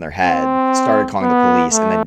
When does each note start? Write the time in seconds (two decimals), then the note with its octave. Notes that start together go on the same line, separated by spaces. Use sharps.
0.22 C4
1.21 B3
1.72 A3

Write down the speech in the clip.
their head, started calling the police, and then